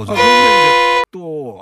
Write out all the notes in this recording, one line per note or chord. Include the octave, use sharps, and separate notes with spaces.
F4 B4